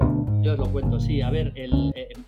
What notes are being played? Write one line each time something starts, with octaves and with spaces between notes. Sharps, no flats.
D2 B2 D4
G#2
F#1
G1 A#2
D2 C#4